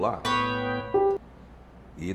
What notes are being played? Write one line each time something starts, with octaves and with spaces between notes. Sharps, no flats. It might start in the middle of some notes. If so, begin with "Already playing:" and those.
A2 B3 B4 C#5 G5
G4